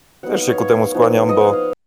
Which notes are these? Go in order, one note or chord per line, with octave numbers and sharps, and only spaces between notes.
F#3 B3 D#4 F#5
F5
C#5
C#5
F3 B3 D#4
D#5
F#5
F5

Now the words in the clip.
Też się ku temu skłaniam, bo,